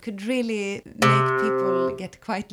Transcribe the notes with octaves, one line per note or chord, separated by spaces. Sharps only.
C3